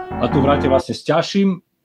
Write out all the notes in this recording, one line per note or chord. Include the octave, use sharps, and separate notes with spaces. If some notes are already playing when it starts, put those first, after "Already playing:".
Already playing: F#4
F1
F2
F3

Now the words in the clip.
A tu hráte vlastne s ťažším